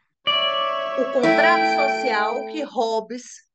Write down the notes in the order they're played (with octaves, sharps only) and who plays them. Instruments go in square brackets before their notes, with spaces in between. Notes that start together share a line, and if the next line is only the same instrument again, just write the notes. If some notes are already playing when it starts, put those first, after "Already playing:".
[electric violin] C#5 E5 [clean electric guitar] D5
[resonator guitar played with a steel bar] A3 E4 [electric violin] G5 D7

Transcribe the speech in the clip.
O contrato social que Hobbes,